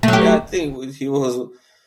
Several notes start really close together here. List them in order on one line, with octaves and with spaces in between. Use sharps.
A3 F#3 G4